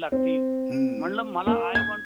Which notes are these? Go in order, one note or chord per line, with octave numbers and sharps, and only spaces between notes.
C4
A#3
G#6